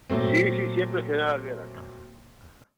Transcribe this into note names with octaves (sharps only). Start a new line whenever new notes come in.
A#2 F#3 A3 C4